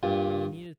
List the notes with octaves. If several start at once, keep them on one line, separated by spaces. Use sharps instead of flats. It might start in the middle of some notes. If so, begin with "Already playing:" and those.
G2 A#2